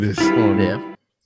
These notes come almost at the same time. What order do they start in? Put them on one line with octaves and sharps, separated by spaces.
F4 E4 G3 B4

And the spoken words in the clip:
this on. Yeah.